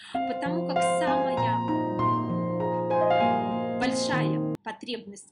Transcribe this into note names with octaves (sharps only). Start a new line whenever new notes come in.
C4 F5
F3
C5 F5
C4 G#5
A#2 A#5
D#4 A#5
A#2 C6
F3
G#4 A#5
C5 G#5
D#5
F5
A#3 G#5
A#3
C4
D#3